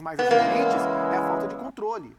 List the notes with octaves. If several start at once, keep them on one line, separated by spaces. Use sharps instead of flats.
B3
C#3 E3 G#3 A#3 B3 E4